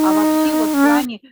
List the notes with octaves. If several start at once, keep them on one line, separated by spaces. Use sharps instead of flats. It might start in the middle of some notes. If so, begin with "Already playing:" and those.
Already playing: D#4
C#4
D4